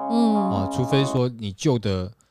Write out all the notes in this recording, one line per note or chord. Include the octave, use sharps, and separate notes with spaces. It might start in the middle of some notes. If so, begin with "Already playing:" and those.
Already playing: C#3 G#3 C#4
C#3 G#3 C#4
A2 G#3 C#4 F#4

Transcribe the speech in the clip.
嗯，哦，除非说你旧的